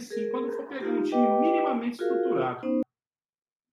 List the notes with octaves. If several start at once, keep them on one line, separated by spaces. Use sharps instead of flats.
G#4 A#4
D#4 F4 G4
G4 B4 D#5 G5 D6
F4 F#4 G#4 A#4 F5
B3 C#4 D#4 C5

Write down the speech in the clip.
sim, quando for pegar um time minimamente estruturado.